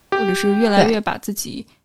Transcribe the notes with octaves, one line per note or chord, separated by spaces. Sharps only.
G4